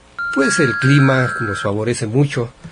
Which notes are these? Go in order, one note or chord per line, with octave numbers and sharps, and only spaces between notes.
F6
F6 G#6
G6
E6